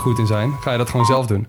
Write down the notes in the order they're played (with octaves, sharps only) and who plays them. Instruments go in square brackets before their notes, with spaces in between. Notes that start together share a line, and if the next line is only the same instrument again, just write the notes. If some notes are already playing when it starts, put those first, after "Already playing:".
Already playing: [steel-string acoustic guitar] D3 G3 B3 [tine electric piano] B5 C#6
[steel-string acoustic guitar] B2 F#3 B3 [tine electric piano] A#5 C6